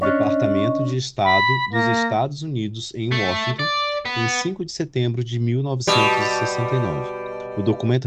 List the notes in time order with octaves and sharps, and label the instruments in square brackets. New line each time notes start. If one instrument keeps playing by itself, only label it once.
[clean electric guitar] C#4 D4 C#5 [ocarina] D#5
[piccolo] B5
[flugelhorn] A#3 [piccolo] A#6
[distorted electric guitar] A3
D5
B3
[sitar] B2 G3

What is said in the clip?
Departamento de Estado dos Estados Unidos em Washington em 5 de setembro de 1969. O documento